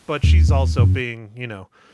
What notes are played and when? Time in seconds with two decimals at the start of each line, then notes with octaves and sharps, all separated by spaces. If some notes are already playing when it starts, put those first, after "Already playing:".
0.24 D#2
0.49 E2
0.79 F#2